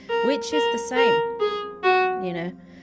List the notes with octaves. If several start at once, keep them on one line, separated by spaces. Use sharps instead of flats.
A#4
A#4
A#4
G#4
F#4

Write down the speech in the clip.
which is the same, you know.